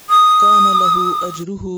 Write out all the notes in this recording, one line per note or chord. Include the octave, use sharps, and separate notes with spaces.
D#6